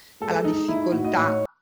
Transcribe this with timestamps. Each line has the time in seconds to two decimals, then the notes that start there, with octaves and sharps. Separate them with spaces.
0.20 G#3 A4
0.44 D#4
0.68 D#4 E4
0.92 A2 F#4
1.04 D#5
1.15 A2 C#5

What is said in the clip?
alla difficoltà